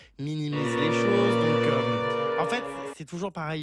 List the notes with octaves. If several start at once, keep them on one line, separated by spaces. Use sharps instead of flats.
A#2 C#3 A#4 B4 D5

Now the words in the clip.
minimisent les choses. Donc, euh, en fait, c'est toujours pareil.